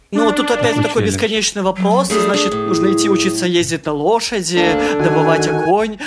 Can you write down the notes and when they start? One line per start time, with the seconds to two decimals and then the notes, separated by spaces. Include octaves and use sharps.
0.15 D4
1.77 F#3
1.91 A4
2.10 G3 A3 D4 G#4
2.34 D4 G#4
2.51 A2
4.57 D2 A#3 D4 A4
5.00 D#3 F#4 G#5